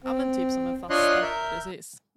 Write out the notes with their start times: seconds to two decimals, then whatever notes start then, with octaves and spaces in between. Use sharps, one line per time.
0.04 C4
0.90 D4 F4 C#5 D#5 C6 F#6
1.22 A#4 E5 G6